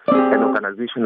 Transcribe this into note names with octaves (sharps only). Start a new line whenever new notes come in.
C4 G4 G#4 D5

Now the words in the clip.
an organization